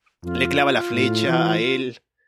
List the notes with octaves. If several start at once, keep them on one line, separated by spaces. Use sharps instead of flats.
F2 F4
A2
E3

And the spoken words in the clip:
le clava la flecha a él